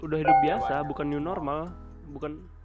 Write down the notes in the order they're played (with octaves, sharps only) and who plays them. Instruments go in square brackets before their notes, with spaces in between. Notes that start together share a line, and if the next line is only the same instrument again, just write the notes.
[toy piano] C5 G5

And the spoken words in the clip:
Udah hidup biasa banyak. bukan new normal. Bukan